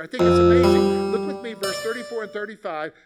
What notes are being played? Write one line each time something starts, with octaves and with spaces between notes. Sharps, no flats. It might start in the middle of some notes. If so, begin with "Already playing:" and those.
F2
G3
D5